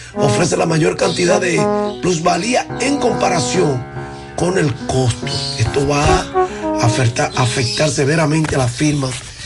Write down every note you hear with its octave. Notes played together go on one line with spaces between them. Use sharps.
G#3 B3
F#4
B2 B3
G#3
B3
G#3
F#4
D#4
C#2 B3
C#2
C#2
C#2
C#2
B3
C#3
C#2
C#4 F#4
F#4
G#3
D#4
F#2
G#3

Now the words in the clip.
ofrece la mayor cantidad de plusvalía en comparación con el costo. Esto va a afectar, severamente a la firma